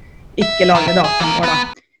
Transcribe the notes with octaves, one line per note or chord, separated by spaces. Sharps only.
E5
D#3
E5
G#4
E3 A#3
B3